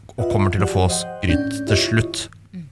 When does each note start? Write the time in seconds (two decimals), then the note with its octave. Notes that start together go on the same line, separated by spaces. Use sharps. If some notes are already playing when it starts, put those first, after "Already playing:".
0.19 F4 B4 D#5 E5 F#5
0.58 F3 F#4 G4 D5 F#5 F#6
0.88 C5 D#5 F#5 G5
1.28 A2 C#4 D4 D5 G6
1.67 E4 F4 G4 C#5 D#5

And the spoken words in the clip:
og kommer til å få skryt til slutt.